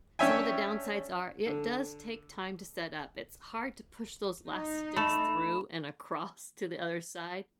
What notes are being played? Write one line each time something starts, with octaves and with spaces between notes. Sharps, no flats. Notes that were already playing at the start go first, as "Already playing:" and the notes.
C#4 D4 C#5 E5 G5 G#5
D3
D#4
A3 B5 E7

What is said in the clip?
Some of the downsides are it does take time to set up. It's hard to push those last sticks through and across to the other side.